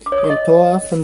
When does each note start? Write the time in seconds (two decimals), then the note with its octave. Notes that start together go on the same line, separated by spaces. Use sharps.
0.06 D6
0.12 C#5
0.18 D#6
0.24 C#6
0.30 D#5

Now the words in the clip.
im Tor von